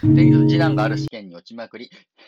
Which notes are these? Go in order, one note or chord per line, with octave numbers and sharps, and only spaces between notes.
A#2 C#3 D#4